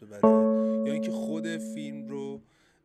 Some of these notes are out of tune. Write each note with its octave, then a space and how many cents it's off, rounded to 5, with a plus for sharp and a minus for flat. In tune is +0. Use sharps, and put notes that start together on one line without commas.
A3 +0 C#5 +0